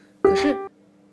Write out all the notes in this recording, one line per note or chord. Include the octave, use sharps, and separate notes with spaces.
G4